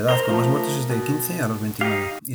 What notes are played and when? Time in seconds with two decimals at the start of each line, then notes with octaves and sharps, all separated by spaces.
0.09 A#4 C5 A#5 G7
0.29 F3 A3
0.89 B2
1.81 D#4 G4 F5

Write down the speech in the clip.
edad con más muertos es de 15 a los 29 y